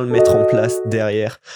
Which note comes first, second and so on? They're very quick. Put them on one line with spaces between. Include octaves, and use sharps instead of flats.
A4 F#4 D#5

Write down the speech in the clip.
le mettre en place derrière.